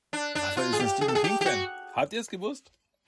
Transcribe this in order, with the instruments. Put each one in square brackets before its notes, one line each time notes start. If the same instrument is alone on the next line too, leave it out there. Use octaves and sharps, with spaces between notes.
[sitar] D4
D4
F4
G#4
G4
G#4
A4
G#4
G4
G4
F#4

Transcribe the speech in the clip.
Raphael ist ein Stephen King-Fan. Habt ihr es gewusst?